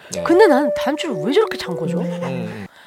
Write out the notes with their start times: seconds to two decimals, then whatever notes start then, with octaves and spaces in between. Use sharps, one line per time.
0.16 D5
1.10 F#4
1.66 B4
1.85 F3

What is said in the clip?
네. 근데 나는 단추를 왜 저렇게 찬 거죠? 음, 음.